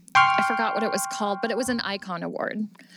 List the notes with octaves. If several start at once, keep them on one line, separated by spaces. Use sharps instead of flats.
G5 C6 C#6 F6